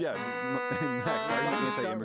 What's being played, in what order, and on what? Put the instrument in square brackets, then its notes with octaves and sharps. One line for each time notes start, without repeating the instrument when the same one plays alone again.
[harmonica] G#3 B3
A3
C#3 A#3
C#3 G#3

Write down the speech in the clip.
Yeah, yeah. Max, why are Why you anti-immigrant?